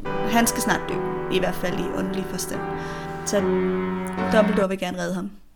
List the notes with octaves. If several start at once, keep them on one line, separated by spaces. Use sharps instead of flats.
E2 D3 G3 G4 B4
E2 D3 G3 F#4
E2 D3 G3
E2 D3 G3 G4
F#2 F#3
F#2 F#3 F#4 A4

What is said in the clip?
han skal snart dø, i hvert fald i åndelig forstand. Så Dumbledore vil gerne redde ham.